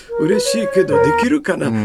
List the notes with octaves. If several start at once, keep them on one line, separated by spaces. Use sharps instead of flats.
A#4
B4
C#5
C#5
C#5
C#5
A#4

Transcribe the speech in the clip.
嬉しいけど、できるかな、